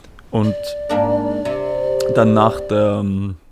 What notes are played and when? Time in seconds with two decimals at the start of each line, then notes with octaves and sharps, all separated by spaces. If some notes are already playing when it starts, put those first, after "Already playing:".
0.44 D5
0.89 G#2 A#3 D4
1.45 C3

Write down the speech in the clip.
und dann nach der ähm,